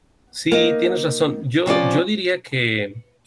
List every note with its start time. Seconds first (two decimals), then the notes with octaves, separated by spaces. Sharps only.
0.52 A#3 D#4
1.66 C3 F3 C#4 D5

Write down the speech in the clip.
Sí, tienes razón. Yo, yo diría que